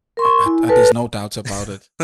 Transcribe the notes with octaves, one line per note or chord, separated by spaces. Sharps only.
A#4 C6 C#6
E4 G#5
A4 B4 G#5 A5